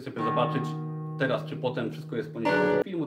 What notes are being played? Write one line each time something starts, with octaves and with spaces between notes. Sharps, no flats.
B2 D#3 B3
F#2 D3 D4 G#4 B4 C#5 A#5 F#6